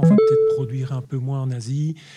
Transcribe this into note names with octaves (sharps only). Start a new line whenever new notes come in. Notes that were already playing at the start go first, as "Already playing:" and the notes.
E3
G#3
A4